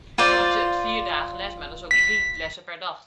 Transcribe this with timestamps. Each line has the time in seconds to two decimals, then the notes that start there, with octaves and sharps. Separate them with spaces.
0.18 F4 C5 D5
1.91 B6